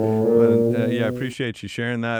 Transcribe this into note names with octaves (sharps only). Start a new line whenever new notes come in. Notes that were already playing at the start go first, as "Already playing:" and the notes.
Already playing: A2
A#2
B2